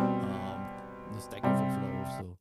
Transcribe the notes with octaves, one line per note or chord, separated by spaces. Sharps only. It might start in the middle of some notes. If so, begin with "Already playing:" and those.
Already playing: B2 G3 C4
C3 G3 C4